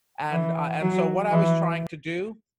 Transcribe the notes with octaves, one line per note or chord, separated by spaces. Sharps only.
E3
F#3
E3